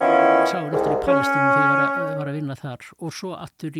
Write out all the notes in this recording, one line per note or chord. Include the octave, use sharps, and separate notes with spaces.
D#3 E3 B3 C#4 E4 F4
C2 G#2
C#4